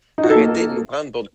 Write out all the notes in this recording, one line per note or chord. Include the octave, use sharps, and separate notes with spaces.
D#4
F#4
A4
A#3